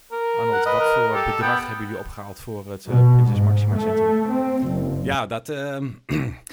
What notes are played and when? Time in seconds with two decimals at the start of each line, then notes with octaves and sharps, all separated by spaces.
0.12 A#4
0.53 F#5
0.66 B4 D#5
0.80 A#4
1.14 G4 A4
1.42 B3 G5
2.89 B2
3.29 G#2
3.75 A3
4.30 C4
4.65 F#1